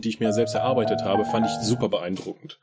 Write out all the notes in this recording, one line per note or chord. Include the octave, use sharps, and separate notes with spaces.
A2 D#5 F5
E5 F#5
A#3
E5 F#5
A#3 G5
G#5
F5 G5
B2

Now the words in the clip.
die ich mir selbst erarbeitet habe, fand ich super beeindruckend.